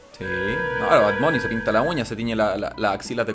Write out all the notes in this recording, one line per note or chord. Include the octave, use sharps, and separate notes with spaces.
A#4 B4 G6 G#6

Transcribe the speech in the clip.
Sí. No, ahora Bad Bunny se pinta la uña, se tiñe la, la- las axilas de